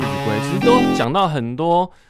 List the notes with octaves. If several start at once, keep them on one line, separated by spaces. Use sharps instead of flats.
C#3
F1 G4 G5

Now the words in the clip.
《弟子规》其实都讲到很多。